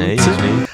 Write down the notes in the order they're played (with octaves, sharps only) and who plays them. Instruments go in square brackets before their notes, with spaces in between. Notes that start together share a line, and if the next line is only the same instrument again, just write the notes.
[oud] F#2 [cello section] E3 G3 C4 G4 B4
[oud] E2